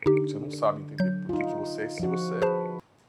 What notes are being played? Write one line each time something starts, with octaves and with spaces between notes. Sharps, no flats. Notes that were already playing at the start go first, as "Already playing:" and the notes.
D3 D#4 G4
F#3 G6
D#4 F4
F3 F#4
G#4 B4 C5 A5